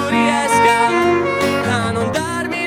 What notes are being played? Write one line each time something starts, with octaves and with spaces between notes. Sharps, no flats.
A#3
A#4
F4
C#5
G#2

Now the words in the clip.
riesca a non darmi